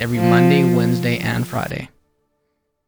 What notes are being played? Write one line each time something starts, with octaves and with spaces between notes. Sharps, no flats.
F3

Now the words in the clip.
every Monday, Wednesday, and Friday.